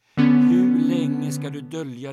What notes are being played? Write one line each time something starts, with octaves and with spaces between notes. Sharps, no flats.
D3 B3 C#4